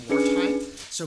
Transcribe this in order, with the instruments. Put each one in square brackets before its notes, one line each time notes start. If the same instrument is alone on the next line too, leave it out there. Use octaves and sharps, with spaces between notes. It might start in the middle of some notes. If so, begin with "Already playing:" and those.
[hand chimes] C#4 D4 G#4 B4 C#7